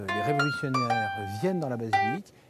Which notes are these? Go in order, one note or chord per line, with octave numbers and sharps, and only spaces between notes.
F4
F6
D6
G5
G4